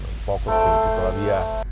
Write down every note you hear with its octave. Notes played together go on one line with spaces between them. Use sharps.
A3 C5 G5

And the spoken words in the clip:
pocos que, todavía